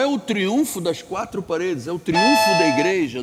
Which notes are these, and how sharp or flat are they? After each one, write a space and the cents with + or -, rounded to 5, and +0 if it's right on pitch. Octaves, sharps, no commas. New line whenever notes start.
E5 -5 A5 -20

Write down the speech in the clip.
é o triunfo das quatro paredes, é o triunfo da igreja,